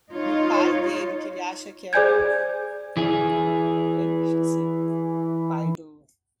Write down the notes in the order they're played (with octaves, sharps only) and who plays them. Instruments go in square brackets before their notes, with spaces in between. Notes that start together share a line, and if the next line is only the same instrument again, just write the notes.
[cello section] D#4 F4 C#5
[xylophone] G#4 C5 D5 G#5 G6 G#6
[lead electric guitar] E3 G#4